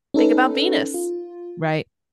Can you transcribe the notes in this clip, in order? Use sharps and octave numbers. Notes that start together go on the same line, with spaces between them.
C#4 D#4 A4 B4
F4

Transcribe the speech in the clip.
Think about Venus. right